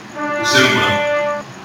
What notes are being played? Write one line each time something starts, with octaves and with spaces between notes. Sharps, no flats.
D4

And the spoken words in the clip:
do ser humano.